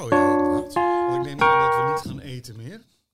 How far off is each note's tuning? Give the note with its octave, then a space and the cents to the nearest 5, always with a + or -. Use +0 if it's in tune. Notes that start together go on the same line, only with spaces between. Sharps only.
D4 +0 F4 +40 C#5 +0
F4 +0 G#5 +25
A#4 +20 G5 +0 C#6 +0